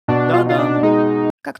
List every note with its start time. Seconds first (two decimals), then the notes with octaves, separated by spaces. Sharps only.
0.08 B2 D4
0.34 F4
0.46 D#4 F4
0.59 D4
0.83 G#3 D#4